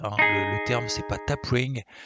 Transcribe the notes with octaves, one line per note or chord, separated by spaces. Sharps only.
D#4 G#4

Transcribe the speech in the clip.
hein. Le, le terme, c'est pas tapering,